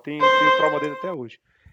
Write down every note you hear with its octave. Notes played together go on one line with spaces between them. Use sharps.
C5